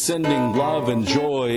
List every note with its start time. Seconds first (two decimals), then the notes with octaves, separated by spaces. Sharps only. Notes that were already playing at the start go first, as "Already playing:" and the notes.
0.24 D#4 A4 B4
0.54 B2 G3
1.07 C#4 A4